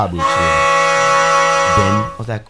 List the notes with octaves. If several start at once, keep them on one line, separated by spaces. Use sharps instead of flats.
E3 C#4 C#6